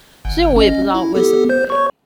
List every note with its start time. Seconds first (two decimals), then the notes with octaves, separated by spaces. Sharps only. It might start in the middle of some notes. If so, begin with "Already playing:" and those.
0.25 G1
0.56 C#4 D#5
0.95 E4
1.15 B3 G4 A4
1.49 C5 G6
1.70 C#5 C#6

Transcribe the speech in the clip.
所以我也不知道为什么诶、